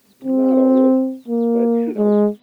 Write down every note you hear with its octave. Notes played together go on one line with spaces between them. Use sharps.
C4
A#3
G#3